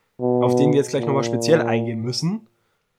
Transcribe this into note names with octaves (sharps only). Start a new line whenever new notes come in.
B2
A#2